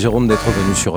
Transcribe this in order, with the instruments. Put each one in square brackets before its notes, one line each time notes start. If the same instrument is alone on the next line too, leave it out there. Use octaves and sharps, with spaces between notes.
[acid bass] F#1
[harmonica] D#3 D4 [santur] C#5 D5 F5
[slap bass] A#1 F2 C3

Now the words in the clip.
Jérôme d'être venu sur